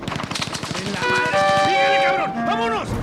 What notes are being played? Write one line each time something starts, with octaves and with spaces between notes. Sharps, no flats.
F#4 B4
D5 G5
C#5
A#3